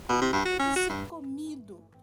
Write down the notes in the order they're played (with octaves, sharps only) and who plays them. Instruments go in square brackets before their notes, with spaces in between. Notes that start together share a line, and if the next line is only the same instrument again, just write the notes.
[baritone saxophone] B2
C3
G2
F#4
C#4
F#4
G2